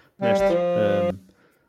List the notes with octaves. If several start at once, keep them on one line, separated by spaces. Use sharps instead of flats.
G3
G3
F3